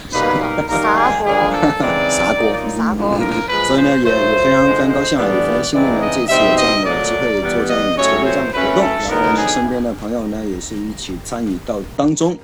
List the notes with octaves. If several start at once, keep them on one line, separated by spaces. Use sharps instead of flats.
B2 G3 A#3 D#4 B4
A#4
D#3 G3 A#3 D#4 A#4
G#4
D3 F3 A#3 D4 G#4
A4
C#3 E3 G#3 C4 D#4 D5
A#2 F#3 A#3 D#4
G2 D3 F3
A#4
A#2 F3 G#3 B4
C5
A#2 F#3 A3 C5
D3 F3 G#3
C5
A2 E3 G3 B3 D4 D5
C#3 E3 G#3 C4 D#4 D5
D#5
B2 G3 C4 D#4 E5
D#5
A#2 F#3 A3 D5
E3 G3 B3
D#5
A2 F#3 A3 C#4 C#5
C5
A2 F#3 A3 C#4 B4
A4
D3 F#3 B3 D#4 A#4
G#4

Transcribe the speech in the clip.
沙岛，沙哥，沙哥，沙哥。所以呢，也也非常非常高兴啊，也非常幸运呢，这次有这样的机会做这样筹备这样的活动，然后呢，身边的朋友呢也是一起参与到当中。